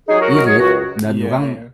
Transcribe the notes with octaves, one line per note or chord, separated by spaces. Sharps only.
F#3 D#4 G#4
F#4 A#4
F#2 F#4 A#4
G#4 C#5
C#2 F#4